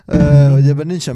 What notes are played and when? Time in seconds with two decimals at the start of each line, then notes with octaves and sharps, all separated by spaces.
0.13 E3
0.20 F2
0.26 C#3